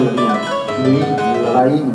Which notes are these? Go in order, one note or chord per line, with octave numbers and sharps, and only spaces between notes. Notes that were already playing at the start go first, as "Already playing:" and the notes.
Already playing: G#3
E4 D5
F#5
E5
E4 B4
C#5
G#2 E5
D5
G#2
F#5
G#3 F#5
E5
A2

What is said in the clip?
ਲੜੀਆਂ ਮੇਰੀ ਲੜਾਈ